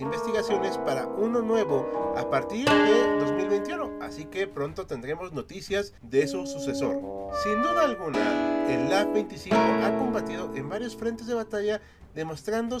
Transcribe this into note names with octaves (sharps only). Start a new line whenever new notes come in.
A3 A#3
C3 E3 E5 F#5
B4
D#3 D4
E3 G3
G#3 D4
C#4
G2
D5
A#2
B3 D4 E4 G#4
B2 A3 C#4 E4 A#4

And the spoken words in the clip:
investigaciones para uno nuevo a partir de 2021, así que pronto tendremos noticias de su sucesor. Sin duda alguna, el LAF-25 ha combatido en varios frentes de batalla demostrando